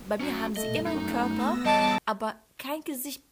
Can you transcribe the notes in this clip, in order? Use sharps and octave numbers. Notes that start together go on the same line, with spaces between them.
C#4 F#4
A3 D#5
D#4
B3 E6 A#6
G3 G#4 C#5 D#5 A5 D6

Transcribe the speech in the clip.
Bei mir haben sie Nee, immer einen Körper, aber kein Gesicht.